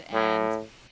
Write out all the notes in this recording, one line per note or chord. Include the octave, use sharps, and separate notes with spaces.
A2